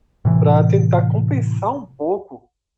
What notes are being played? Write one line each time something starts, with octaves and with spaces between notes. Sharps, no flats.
A2 C3 E3